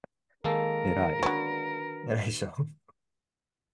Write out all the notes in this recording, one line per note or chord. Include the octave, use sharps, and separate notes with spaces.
D#3 G#3 A#3 A4 A#4
B3 C#4 D4 F#4 B4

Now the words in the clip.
偉い。偉いでしょ？